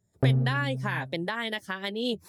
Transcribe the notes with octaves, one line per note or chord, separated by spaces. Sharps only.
C3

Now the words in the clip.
เป็นได้ค่ะ เป็นได้นะคะ อันนี้